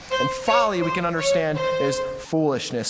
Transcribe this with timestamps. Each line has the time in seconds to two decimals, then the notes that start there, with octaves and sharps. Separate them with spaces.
0.10 C5
0.46 C#5
0.82 C5
1.19 C#5
1.55 C5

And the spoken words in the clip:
And folly, we can understand, is foolishness.